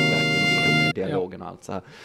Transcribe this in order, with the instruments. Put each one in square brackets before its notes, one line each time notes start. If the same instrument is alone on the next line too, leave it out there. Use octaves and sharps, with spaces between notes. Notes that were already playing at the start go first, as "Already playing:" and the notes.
Already playing: [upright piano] C3 D#3 F#3 A#3 [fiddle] F5
[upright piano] C3 D#3 F#3 A#3